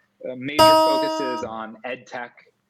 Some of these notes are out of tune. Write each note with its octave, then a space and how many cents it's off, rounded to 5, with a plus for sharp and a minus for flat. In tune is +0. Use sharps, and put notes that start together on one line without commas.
D#4 +30